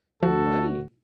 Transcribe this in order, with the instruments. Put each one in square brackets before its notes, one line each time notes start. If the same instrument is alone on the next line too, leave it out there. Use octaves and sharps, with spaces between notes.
[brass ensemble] D2 [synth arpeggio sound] F3 [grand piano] F#4 [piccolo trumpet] A4